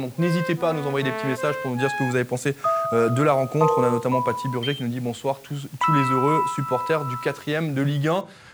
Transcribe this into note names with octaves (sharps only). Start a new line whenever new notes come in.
C5
B3
A3
C5
G#5
E5 D#6
A#4 B4 A5 C6 D#6
B5
G7
B5 E6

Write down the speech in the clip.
Donc n'hésitez pas à nous envoyer des petits messages pour nous dire ce que vous avez pensé euh, de la rencontre. On a notamment Paty Burger qui nous dit bonsoir tous, tous les heureux supporters du quatrième de Ligue 1